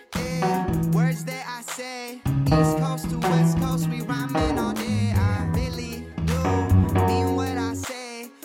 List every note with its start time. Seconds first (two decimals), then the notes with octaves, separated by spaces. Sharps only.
0.15 E3
0.42 F#3
0.68 E3
2.25 C#3
2.51 D#3
3.04 E3
3.24 F#3
3.30 E3
3.56 E3
3.82 D#3
4.09 C#3
4.35 D#3
4.61 G#2
4.87 G#2
5.13 F#2
5.39 E2
6.18 E2
6.44 F#2
6.70 F#2
6.83 E2
6.95 F#2